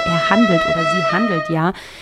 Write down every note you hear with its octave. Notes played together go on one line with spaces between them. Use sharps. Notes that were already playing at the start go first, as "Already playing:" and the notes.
Already playing: E5
E5
D#5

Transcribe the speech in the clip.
Er handelt oder sie handelt ja.